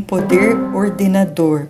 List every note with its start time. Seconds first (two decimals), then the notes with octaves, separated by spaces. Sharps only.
0.19 G3
0.30 C4
0.41 C4